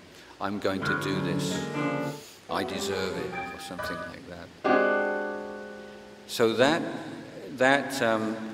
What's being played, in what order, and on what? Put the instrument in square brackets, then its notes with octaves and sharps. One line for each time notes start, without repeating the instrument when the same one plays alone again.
[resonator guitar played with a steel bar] A2 F3 [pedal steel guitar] D3 F6 F#6
[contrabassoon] F#2
[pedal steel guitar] D3 A#3 A#4 [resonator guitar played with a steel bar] G#3
[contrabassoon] C#3 [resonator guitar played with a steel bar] F3 D4
[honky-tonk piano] B3 E4 F#4
G3 G#3 C#4 G4 D5
G4 G#4 B4 C#5
B2 F3 C#4
G5 D#6 G#6 A6 D7
D5 D#5 B5 D6 F#6 G#6
[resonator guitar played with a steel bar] G#3 C4 D4 F#4 G4